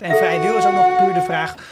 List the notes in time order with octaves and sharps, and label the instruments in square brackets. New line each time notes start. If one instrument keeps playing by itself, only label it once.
[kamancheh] F#4 F#5 [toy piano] A4 E5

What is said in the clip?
En vrije wil is ook nog puur de vraag